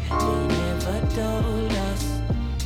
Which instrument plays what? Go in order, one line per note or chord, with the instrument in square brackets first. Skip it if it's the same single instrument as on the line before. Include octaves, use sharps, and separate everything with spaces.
[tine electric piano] D4 G#4 D#5 [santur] F4 [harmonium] G5 [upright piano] C6 C#6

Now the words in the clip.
They never told us